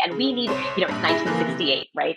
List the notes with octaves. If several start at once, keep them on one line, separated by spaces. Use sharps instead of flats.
C#3
C2 C5 C#5
A#1 G2
E4 G#4 B5 A#6
D3 E3 F3 A#3
C3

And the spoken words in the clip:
And we need, you know, it's 1968, right?